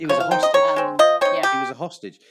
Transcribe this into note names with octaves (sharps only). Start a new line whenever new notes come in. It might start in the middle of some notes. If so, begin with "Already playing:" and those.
F3 C#5
F5
C4 D#4 G5
D#5
D#3 C#5
G#3 C4
F3 D#5
C4 D#4 C#5
G3 G4